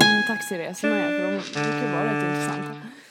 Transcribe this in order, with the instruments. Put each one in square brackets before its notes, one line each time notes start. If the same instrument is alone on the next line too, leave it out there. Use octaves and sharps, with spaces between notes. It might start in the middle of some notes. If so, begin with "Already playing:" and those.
[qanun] G#5
[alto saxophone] D4
D3